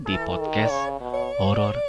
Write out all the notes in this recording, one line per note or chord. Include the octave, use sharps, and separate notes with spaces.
E3
D#3
C#3
B2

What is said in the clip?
di podcast Horror